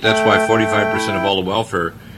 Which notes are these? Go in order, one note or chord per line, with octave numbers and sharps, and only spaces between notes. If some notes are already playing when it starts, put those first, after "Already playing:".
A3 G5
A3
E4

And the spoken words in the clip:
That's why 45% of all the welfare